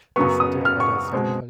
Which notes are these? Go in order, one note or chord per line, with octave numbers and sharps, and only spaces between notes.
F#2 C#3 F#3 B3 C#6
D#6
F6
C#6
B2 G#3 C4